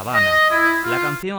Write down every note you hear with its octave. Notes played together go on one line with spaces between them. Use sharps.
D#5
E4
F4